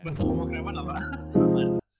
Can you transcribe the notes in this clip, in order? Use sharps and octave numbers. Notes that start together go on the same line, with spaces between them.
D#2 D#3 C4 F4
C3 F3 G#3 D#4